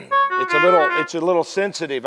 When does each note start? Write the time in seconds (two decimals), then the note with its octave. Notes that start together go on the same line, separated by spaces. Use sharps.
0.11 C#5
0.30 F#4
0.49 F4
0.67 A4
0.78 F#4
0.89 F4